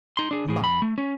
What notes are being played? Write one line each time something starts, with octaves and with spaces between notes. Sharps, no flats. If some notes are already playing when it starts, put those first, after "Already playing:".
D#4 C6
D4 G#4
A2 G#4
F2 B5
A3
C#4